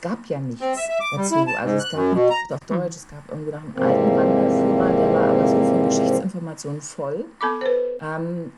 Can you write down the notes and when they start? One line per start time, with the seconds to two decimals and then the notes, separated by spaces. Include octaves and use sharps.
0.61 C4
0.77 E5
0.89 E5
1.00 D6
1.17 G3
1.31 E4
1.47 A5
1.63 G#2
1.80 F#6
1.94 F#2
2.13 B2
2.30 A#5
3.75 E2 G#2 C3 F3 A#3 C4
7.41 B3 A4 B5 D6
7.61 B4 C5